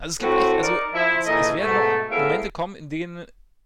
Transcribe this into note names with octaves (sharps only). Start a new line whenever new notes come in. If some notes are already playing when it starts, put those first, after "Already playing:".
A2 C4 F#4
D#4 A#4 D5
F3 E4
A#2 E3 D#4 G#4 A4 D#5
G#2 B2 A3
A2 B3 G#4 A#4 E5 F5